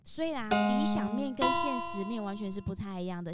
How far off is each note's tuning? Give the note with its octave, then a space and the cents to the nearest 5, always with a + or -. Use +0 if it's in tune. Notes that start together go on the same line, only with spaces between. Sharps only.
G#3 +5 F#5 -45
F4 -35 B5 +0